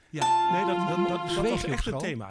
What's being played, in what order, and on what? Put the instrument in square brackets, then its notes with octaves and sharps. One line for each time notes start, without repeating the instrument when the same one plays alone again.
[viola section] F4 [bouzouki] A5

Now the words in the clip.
Ja, nee, dat, dat, dat, dat was echt een thema.